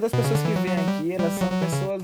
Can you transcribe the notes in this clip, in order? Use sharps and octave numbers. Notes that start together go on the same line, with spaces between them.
B2
C#3
D3
E3
F#3
F#3
F#3
G3
G3
F#3
F#3
E3
C#3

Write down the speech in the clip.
das pessoas que vêm aqui, elas são pessoas